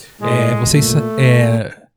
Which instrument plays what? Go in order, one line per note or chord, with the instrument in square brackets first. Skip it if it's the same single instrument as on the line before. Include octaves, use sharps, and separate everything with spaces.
[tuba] A2 [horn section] G#3
[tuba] A#2 [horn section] A3
[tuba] B2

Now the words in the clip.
É, vocês, é,